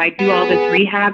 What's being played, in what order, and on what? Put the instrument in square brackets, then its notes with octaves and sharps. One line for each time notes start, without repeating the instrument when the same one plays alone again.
[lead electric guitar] B3
[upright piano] G#4
G#4